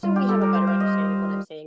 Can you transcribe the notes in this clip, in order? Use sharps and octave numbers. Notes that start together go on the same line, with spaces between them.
G3 F4
G4
A4
A#4
C5
F5
D#5